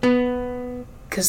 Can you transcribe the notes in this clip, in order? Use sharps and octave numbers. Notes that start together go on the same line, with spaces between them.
B3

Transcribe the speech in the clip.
Because